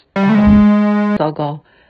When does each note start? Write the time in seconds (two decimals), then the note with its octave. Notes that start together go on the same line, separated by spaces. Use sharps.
0.16 G3
0.29 A3
0.35 G#3